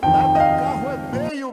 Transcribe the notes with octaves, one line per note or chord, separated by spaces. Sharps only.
F2 D#3 G5
G5
D#5
F5
A#2 F3